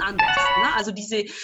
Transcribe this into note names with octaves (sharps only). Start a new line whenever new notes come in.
A5
F#5
C#5
B5